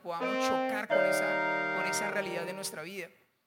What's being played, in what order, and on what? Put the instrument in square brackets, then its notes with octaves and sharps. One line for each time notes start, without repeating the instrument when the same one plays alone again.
[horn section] C4 [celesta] A#4 D#5 D7
[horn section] D#3 G3 A#4 [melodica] D#4 F5 [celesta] C#5 D5 E5